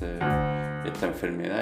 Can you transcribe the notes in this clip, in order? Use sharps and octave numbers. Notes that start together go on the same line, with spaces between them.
D2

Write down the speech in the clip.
eh, esta enfermedad,